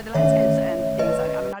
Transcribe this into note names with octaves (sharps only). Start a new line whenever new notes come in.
D#3 A3 C#4 C#5 E5
B4 D#5